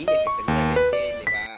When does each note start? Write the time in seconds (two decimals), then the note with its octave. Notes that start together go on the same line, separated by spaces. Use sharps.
0.08 D#5
0.27 C#6
0.48 D#2
0.76 B4
0.93 D5
1.27 B6